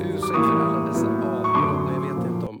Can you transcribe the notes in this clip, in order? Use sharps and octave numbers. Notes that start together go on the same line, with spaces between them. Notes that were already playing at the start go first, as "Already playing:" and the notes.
Already playing: G2 D#3 F#3
D6
A2 E3 G3 A#3 C#6 D#6
A2 F#3 B3
C#6
F#2 D3 F#3 A3 C6 D6
A#2 F3 A#3